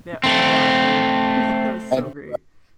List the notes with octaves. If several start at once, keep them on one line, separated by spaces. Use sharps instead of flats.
A3 C4